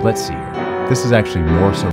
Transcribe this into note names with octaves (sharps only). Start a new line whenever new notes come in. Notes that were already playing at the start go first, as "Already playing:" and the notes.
Already playing: E2 C3 E3 G3 G4
F#2 F#3 B3 F#4
E2 C3 E3 G3 D4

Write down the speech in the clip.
let's see here. This is actually more so